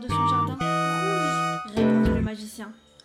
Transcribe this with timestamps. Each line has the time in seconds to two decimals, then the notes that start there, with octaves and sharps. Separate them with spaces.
0.09 G2 D#3 A#5 D6
0.61 E3 D#5 F#5 D#6
1.76 C3 A3 D4 B4 D#5
2.05 B1 F2 B2